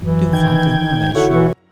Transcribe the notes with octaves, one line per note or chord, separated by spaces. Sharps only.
F#2 E3
D#3 G5 G#6
D3 E4 F#4 C#5
E3